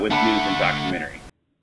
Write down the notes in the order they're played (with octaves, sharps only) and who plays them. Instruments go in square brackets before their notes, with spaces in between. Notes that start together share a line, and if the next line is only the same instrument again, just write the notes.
[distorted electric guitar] D3 A3 [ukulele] D4 A5 B5 [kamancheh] F#5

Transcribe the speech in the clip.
with news and documentary.